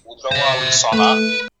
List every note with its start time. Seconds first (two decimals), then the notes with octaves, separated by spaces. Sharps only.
0.31 C5 E5
0.92 A3 B4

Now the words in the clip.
Woodrowa Wilsona